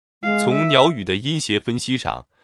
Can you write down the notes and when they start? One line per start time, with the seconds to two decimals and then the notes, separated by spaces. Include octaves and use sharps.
0.23 G#3 F5
0.53 E5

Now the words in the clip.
从鸟语的音谐分析上。